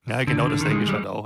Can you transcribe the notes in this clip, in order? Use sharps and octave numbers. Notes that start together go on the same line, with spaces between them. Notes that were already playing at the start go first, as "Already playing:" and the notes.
D3
D3
D3
D#3
G#3
G3